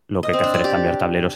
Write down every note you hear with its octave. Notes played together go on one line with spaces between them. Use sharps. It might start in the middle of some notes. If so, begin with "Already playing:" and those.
D#5
C4
D4
D5
G4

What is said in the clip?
Lo que hay que hacer es cambiar tableros.